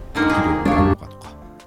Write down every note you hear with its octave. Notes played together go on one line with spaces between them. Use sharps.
D3 F3 A#3 D#4 G5
G#4
G3 D4 C#5 F5 C#6
F#2 A#2 G4